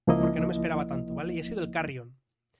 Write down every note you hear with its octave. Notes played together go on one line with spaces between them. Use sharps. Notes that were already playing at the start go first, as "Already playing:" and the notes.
C#2 F3 A#3 E4 D#5